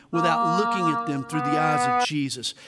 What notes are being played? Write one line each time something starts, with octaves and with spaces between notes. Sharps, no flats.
A#3
B3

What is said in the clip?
without looking at them through the eyes of Jesus.